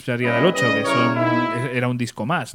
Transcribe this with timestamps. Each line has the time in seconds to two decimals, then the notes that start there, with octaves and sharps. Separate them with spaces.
0.23 A#2 G3 A#3 C#4 E4 B4 D#5
0.54 C#3 G3 C#4 B4 D#5
0.84 C#3 G3 C#4 E4 A#4 C#5
1.15 E2 B2 A#3 D#4 E4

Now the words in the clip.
sería del 8? Que son e- era un disco más,